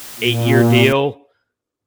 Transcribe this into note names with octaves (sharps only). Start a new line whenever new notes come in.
A#2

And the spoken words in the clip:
eight year deal,